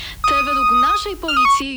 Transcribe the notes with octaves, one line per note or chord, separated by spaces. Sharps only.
D#6
F6
D#6
C#6